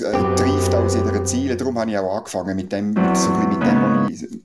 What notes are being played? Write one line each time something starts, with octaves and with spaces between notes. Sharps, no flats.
F#2 B3 C4 G4
E2 F#3 C4
C#3 A#3 B3 C#4 D#4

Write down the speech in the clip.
äh, trifft aus jeder Ziele. Darum habe ich auch angefangen mit dem, mit, so ein bisschen mit dem, was ich